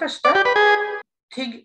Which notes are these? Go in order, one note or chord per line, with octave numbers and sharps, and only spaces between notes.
D5
G4
B4
G#4